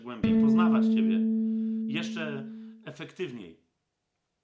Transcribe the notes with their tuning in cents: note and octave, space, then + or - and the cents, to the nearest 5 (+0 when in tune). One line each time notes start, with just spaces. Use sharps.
A3 +15